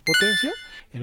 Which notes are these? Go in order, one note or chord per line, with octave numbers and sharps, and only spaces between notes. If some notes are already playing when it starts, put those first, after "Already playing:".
C7
F#6
A6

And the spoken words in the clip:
potencia. En